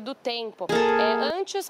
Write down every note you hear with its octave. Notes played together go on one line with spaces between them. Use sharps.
A#3 G#4 A4